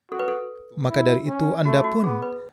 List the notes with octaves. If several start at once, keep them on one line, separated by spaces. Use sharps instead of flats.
F#4 A4
B4
A4
E4
C#4
A3 F#4
F#4
B3 G#4
B4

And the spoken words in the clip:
Maka dari itu Anda pun